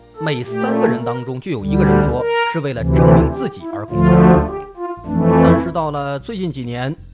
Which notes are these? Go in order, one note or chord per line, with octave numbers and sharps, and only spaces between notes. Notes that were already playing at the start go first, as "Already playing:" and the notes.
A4
A#2 A3 G4
A#4
D2 D3 G3
A#4
D2 C3 E3
A4
G4
E4
D2 D3 F3 A3 F4
G4
F4
F2 E3 A3 D4
E4